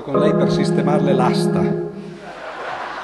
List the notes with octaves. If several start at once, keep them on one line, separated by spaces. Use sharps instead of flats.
E3 G3 G#3 F4 G#4